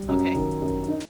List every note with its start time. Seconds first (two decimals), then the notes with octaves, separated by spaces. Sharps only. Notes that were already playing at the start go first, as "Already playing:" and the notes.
Already playing: G3
0.09 F#2
0.36 D#3
0.62 F#2
0.88 D#4